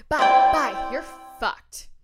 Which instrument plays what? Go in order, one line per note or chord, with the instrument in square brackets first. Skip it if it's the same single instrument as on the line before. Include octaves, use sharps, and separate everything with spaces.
[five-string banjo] C4 E4 D5 G5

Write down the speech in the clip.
buy, buy, you're fucked